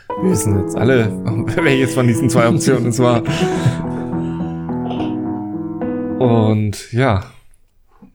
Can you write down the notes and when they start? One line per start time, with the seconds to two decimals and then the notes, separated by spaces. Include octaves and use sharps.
0.10 B4
0.17 G#2
0.24 G#4
0.31 A4
0.46 E3
0.52 G#4
0.74 F#2 G#4
1.02 F#2
1.30 E3
1.58 A2 B4
1.87 A2
2.15 E3
2.43 A2
2.71 A2
2.99 E3
3.27 E2 E4
3.40 F#4
3.52 E2 E4
3.84 B2
4.12 E2
4.40 E2
4.69 B2
4.96 G#2
5.25 G#2
5.53 E3
5.81 G#2 B3
6.10 G#2
6.23 B3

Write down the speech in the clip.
wir wissen jetzt alle, welches von diesen zwei Optionen es war. Und ja,